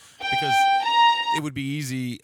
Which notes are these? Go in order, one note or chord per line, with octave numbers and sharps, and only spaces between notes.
G5
A#5